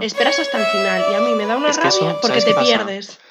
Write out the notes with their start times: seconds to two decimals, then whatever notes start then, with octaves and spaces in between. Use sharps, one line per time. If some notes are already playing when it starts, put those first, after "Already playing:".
0.14 C#5
0.57 E5
0.99 D5
1.42 B4
1.85 D5
2.27 D5